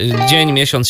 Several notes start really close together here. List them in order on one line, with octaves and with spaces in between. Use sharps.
D#5 G#4 G4 G5